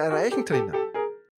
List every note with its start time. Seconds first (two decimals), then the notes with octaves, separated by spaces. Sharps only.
0.10 F#4 G#4
0.31 G4 A4
0.52 G4 A4
0.73 G4 A4
0.94 G#4 A#4